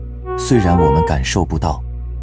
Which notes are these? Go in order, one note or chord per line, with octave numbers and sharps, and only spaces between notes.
F#4
G4
C4
A#4